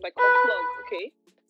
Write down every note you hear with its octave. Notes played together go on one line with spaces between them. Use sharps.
B4